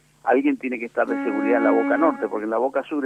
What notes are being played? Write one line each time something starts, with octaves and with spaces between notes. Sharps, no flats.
C#4